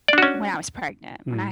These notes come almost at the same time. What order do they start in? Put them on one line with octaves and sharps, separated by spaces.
D5 D4 F#4 C#4